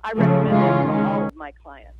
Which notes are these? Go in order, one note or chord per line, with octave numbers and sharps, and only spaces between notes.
C#3 F3 A3
C#3 E3 G#3 C#4 F4
D#3 G#3 C#4